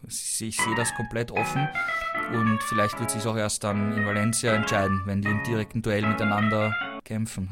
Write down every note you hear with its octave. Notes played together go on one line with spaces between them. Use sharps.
D3 F#3 A#3 D#4 B5
A#5
A5
G#5
D#3 F#3 B3 G#5
G5
F5
E5
E5
F3 A3 D4 F4 E5
D5
C#5
D5
G#3 C#4 E4
G#3 B3 E4
D#5
E5
F3 G#3 C#4 E5
F5
C5
C#5
D5
C#3 F3 G#3 D#5
E3 A3 C#4 F4 E5
F5
D#5
E5
F5
F5
A3 C#4 F#5